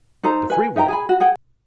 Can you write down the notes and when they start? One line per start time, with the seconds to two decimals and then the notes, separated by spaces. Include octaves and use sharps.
0.23 D#4 A4 C5 A#5
0.50 B4 G#5
0.76 D#4 E5 G5 A#5
0.88 G#4 G#5 B5
1.09 F#4
1.20 G#4 F#5 G5